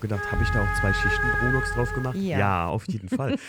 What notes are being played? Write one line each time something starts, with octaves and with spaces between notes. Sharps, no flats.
G#4
F#1 E2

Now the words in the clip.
gedacht, habe ich da auch zwei Schichten Brunox drauf gemacht? Ja. auf jeden Fall.